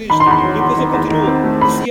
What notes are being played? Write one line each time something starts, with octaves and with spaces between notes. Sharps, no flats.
D#3 B5
C6
E2 B5
F#3
E2
D#3
E2
D#3
C4
A3
B5